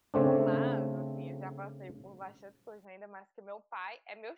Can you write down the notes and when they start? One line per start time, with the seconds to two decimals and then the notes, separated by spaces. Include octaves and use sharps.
0.14 C#3 A3 C4 D4